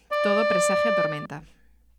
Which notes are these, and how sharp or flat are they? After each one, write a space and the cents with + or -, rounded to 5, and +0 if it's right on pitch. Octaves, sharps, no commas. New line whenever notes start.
D5 +15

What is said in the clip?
todo presagia tormenta.